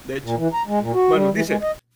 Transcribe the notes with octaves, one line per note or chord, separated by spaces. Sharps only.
A#2
E3
A#5
G#3
A#2
F#4
G3
E3
G#3
D#5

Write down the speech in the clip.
de hecho. Bueno, dice,